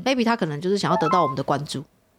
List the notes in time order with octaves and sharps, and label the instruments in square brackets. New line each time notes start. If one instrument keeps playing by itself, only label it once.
[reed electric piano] E5
A5
G#5
E6
C6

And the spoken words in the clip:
M a y b e 他可能就是想要得到我们的关注，